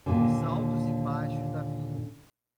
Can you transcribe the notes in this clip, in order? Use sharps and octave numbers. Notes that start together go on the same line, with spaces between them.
D#2 A#2 D3